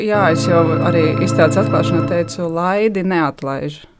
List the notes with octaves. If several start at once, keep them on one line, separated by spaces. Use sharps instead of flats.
A2 C#3 E4 C5 E6